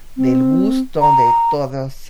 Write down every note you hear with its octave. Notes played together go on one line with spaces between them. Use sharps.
C4
A#5